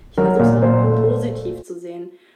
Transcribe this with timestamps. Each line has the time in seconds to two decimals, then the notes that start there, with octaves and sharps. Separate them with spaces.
0.18 F#3 A#4
0.39 A#2
0.62 A#2 C5
0.84 A3